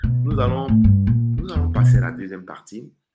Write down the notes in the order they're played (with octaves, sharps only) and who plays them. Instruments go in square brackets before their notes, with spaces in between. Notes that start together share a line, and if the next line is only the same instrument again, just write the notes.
[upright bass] B2
G#1
E3
A2
G2
A#2
B3
E2
B2
B3